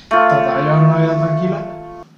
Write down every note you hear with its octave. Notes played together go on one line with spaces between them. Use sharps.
A3 F4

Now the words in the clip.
Trataba de llevar una vida tranquila